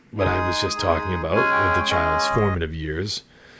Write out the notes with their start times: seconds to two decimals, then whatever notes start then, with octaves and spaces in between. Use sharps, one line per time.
0.20 G#3 D#4 G#4 D#6
0.76 G#3 D#4 G#4
1.33 G#3 C#4 G#4 G#5
1.52 G5
1.71 G5
1.90 G#3 C#4 G#4 D#5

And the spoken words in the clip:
what I was just talking about with the child's formative years